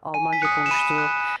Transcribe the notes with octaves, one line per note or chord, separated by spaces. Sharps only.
G#5 D#7
B6
D#6 F#6 C#7
E7
B5 D#7
F#6